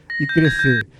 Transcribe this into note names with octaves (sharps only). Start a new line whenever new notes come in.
A#6
G6
G#6
G6